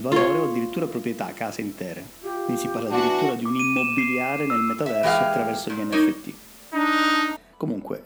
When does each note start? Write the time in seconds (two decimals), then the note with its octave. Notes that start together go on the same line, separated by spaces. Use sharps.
0.12 F4 C#5
2.24 F4 G4
2.91 E3 D4 F#4
3.45 D6
3.59 D#7
3.76 E7
3.98 C7
4.50 E6
4.86 E5
5.03 E3 G#3 G4 D#5 F5
5.70 A#2
5.92 A#3 D#4 C#5 D#5
6.74 D4 D#4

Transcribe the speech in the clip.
valore o addirittura proprietà, case intere. Quindi si parla addirittura di un immobiliare nel metaverso attraverso gli NFT. Comunque,